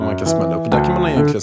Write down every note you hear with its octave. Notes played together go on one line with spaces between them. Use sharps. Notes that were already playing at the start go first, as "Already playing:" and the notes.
Already playing: F#2
E3
D2
D3